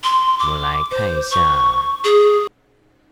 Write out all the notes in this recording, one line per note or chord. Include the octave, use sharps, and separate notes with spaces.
C6
D6
C5
C#6
G#4